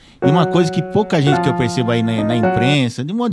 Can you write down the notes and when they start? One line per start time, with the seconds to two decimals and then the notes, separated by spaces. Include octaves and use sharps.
0.22 F#3 F#4
1.27 F#4
1.32 F3 F4
2.18 D#4
2.30 F4
2.43 F#3 F#4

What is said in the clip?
E uma coisa que pouca gente que eu percebo aí na, na imprensa, de modo